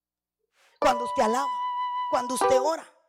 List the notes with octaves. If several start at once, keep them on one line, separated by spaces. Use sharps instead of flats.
D5 B5
G4 B4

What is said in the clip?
Cuando usted alaba, cuando usted ora,